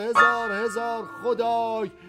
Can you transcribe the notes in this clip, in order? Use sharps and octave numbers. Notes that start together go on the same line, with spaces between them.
C#6 D#6 F6 A6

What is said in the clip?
هزار هزار خدای